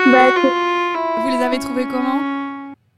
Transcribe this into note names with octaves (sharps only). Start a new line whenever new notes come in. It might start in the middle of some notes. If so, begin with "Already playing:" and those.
Already playing: F#4
F4
E4
C#4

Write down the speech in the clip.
Bah, vous les avez trouvés comment?